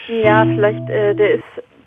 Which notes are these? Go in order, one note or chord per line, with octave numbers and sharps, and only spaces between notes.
B2 E4